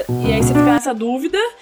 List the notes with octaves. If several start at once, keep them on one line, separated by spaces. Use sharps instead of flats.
B2
C#2
B2
D4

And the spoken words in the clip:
E aí você fica nessa dúvida.